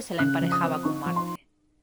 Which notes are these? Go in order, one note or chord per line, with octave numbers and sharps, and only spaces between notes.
C#3 F#6
F3
D#6
C4
D#4 C#6
F3
C6